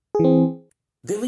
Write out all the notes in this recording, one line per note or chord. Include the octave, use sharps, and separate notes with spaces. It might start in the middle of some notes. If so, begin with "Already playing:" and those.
E3 C4 G#4